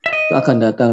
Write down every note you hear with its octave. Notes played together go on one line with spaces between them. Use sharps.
E5
D#5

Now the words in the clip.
itu akan datang.